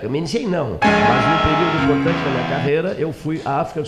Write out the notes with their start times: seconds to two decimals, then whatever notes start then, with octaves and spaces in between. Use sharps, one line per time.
0.82 A#1 G#3 A4 C#5 G#5
1.12 A#4 E5
1.78 C#2 C#3
2.07 E2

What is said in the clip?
Me iniciei não, mas num período importante da minha carreira eu fui à África do